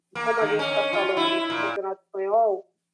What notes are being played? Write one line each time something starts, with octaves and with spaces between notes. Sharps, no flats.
A#3
D#3
C#4
F4
E4
A#2